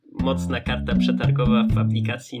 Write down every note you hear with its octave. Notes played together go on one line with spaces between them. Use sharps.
F2
C#2
F#3 B3
C#3
A3
A2 D3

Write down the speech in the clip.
mocna karta przetargowa w aplikacji